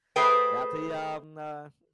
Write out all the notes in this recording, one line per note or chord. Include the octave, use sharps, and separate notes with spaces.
A3 G#4 B4 C5 G5